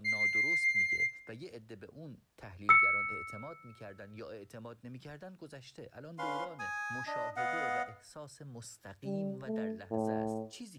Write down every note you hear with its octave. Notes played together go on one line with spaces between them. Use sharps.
C7
E6 C#7
C#4 B4 F5 C6
G#5 D#6
D4 D#5
B3 D#5 F5 F#5
G3
A3
A2